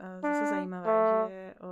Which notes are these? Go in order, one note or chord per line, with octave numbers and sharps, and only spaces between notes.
D4
A3